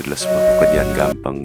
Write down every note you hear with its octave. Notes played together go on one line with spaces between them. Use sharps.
F#3 D#5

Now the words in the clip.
adalah sebuah pekerjaan gampang